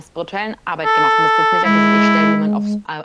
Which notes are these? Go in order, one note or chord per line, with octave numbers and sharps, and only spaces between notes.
A4
G#3 E4